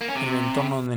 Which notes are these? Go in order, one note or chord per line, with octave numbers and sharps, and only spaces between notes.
A#3
C#4
C3